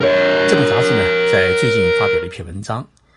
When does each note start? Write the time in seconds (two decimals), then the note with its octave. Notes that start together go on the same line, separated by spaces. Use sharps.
0.01 A#4 C#5